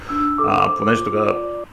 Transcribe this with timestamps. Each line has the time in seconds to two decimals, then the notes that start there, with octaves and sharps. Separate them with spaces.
0.09 D4 E6
0.38 A4 D6
0.67 C5 D6
0.96 F4
1.25 D5